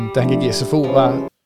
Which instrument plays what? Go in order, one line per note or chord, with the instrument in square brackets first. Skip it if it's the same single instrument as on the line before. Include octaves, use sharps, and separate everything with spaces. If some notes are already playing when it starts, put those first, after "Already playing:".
Already playing: [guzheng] G3
[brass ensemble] F3 A3 D4
[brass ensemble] C#3 E3 G#3 C#4 [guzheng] F3